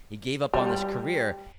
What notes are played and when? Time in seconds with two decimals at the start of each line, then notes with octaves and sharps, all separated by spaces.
0.53 G3